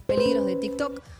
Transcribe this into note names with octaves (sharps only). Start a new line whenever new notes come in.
C5
B4
C#4